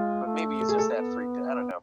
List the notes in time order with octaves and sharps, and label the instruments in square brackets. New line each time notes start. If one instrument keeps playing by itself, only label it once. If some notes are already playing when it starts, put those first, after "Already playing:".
Already playing: [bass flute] G#3 [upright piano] F4
[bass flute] A3
[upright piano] A4
G#4
A4
[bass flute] A#3
B3